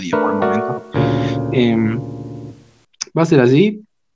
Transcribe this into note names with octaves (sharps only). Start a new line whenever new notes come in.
A3 D4 A#4 B4
A3 F#4 A#4 D5
D2 A#2 C#3